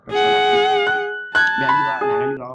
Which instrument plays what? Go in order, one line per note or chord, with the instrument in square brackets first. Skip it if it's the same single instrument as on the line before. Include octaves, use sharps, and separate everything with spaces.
[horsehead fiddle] G#4 F#5
[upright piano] F#6
[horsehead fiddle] A5 [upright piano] F#6 G#6
[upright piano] B5
G#4